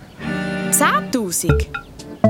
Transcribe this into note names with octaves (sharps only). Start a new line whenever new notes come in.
D#2 F#3 D4 G4 F6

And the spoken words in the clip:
10.000?